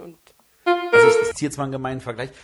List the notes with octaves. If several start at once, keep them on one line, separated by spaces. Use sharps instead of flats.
F4
A#4
A4